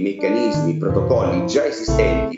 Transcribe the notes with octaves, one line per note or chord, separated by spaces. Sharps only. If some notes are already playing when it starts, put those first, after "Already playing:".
D4
A2 D#3
F2 G#2 B2 F3
E4
A#1 C#3 A3 C4 E4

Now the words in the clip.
meccanismi, protocolli già esistenti